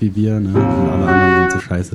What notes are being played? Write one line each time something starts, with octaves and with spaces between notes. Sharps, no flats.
D#2 C3 F3
C#4 F#4